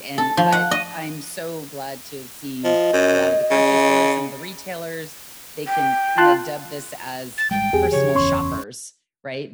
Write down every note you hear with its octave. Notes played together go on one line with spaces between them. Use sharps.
A4
F3
F#5
D#5
F3 D#5
F#2
C#3
G5
F4 A5 C6 F#6
A6
G#1 G3 G#3 G5
E2 G#3 C4 G4 G#4
C#3 E3 F3 C#5
F#1 E2 C#4 C6 C#6